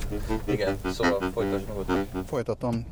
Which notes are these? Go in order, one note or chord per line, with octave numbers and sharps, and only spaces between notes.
G#2
A2
G#2
G2
F#2
F2
F#2
G2
F#2
G2
F#2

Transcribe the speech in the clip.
Igen, szóval folytasd ott. Folytatom.